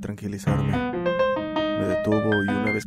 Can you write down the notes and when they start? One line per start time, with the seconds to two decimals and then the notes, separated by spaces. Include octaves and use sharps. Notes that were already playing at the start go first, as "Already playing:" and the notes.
0.47 C#2
0.73 B3
0.93 F3
1.06 C5
1.19 C5
1.36 D#4
1.56 D#4
1.91 D#5
2.12 D5
2.32 G6
2.48 B3
2.67 C7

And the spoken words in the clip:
tranquilizarme. Me detuvo y una vez